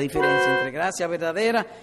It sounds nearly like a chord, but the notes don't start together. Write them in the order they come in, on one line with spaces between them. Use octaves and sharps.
F#4 B4 C5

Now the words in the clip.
diferencia entre gracia verdadera